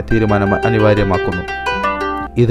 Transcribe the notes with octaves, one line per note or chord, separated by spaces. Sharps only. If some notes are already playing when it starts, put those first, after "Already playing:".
G5
G4
G5
G4
B4
G4
G4
G4
G4
B4
D4
G4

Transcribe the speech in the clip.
തീരുമാനം അനിവാര്യമാക്കുന്നു. ഇത്